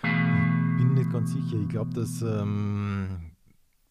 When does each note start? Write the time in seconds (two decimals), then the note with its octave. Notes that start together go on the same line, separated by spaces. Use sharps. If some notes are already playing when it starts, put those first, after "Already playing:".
0.03 B2 E3 A3 G#4 F5